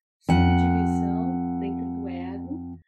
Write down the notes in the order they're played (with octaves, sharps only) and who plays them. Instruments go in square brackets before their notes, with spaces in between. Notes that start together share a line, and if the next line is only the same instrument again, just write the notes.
[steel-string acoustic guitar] F2 F#5